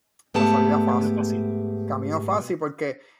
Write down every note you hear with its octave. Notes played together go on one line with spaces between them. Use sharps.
G#2 A3 B3 G4 A5